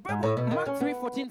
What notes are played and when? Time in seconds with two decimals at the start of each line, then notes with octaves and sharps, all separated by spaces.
0.09 G#2
0.23 A2
0.37 B2
0.51 D#3
0.66 C#4
0.80 B3